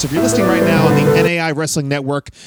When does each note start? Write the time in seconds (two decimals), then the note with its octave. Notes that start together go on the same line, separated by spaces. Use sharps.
0.16 A2 E5
0.32 B3
0.40 D5
0.47 A2
0.61 G3 C5
0.77 D3
0.84 B4
0.91 D3
1.06 B3 A4